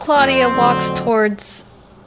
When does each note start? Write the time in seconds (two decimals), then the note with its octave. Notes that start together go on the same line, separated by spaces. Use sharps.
0.16 F2 C4
0.54 D3 F#3 A3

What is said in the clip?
Claudia walks towards